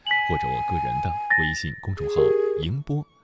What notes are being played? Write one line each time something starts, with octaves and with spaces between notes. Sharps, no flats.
G#5 B6 F#7
A6 A#6
G#4
G4 A#4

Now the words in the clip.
或者我个人的微信公众号“迎波”，